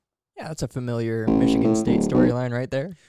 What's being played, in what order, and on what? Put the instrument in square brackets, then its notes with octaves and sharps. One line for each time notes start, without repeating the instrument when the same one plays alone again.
[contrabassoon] A1
A2
D1
B1